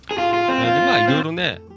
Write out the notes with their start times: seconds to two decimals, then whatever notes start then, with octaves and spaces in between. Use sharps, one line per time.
0.11 G#4
0.18 F4
0.33 F4
0.49 C4
0.64 F4
1.08 C4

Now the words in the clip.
えーで、まあいろいろね、